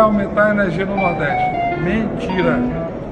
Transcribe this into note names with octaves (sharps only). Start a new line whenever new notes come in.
G5
F#5
F5
F4
E2
A#5
B3
E3